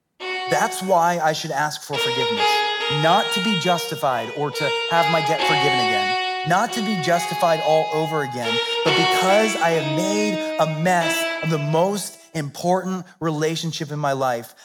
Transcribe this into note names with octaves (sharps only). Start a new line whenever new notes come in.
F#4
A#4
G#4
A#4
B4
A#4
G#4
F#4
F#4
G#4
A#4
F#4
E4
D#4
E4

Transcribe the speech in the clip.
That's why I should ask for forgiveness, not to be justified or to have my debt forgiven again, not to be justified all over again, but because I have made a mess of the most important relationship in my life.